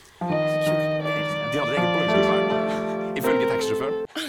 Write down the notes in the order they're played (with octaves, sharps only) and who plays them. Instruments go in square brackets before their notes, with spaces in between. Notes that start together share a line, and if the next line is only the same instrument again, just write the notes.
[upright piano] F3
[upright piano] D#3 [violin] D#5
[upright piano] D#3
[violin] D5
[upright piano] F3
A3
G3
G3
A3
[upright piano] C4 [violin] A#4
[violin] A4